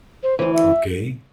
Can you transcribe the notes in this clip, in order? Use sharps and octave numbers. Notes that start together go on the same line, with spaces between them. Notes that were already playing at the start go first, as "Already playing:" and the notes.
C5
D2 E3 C5
E5